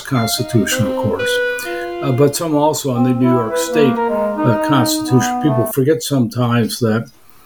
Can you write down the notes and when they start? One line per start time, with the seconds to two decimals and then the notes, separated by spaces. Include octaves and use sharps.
0.15 F5
0.38 D#4
0.71 C4
1.19 B4
1.66 F4
2.93 C4
3.22 E4
3.51 B4
3.69 A#3
3.97 A#4
4.10 G#3
4.37 D#4
5.02 B3
5.44 A3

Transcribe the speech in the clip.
Constitution, of course, uh, but some also on the New York State uh, Constitution. People forget sometimes that